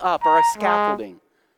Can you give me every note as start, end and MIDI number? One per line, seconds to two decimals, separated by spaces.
0.23 0.49 82
0.58 0.92 56